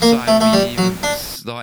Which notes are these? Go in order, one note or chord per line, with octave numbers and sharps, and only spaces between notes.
A#3
A3
A3
G3
F#3
D4